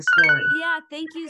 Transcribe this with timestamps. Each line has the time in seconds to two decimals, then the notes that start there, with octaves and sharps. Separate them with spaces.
0.07 F#6
0.13 F6
0.18 G6
0.24 C#7
0.29 F#6